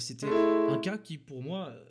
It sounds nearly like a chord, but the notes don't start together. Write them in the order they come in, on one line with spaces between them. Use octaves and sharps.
G#3 A3 E4